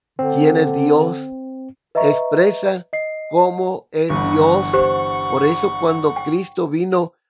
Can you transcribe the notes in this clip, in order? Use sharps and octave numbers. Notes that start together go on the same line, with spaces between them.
D3 C4
B4 D#5 E5 A#5 C#6
D#5 C7
G1 G2 E3 F#5 C#6
G4 C5
G5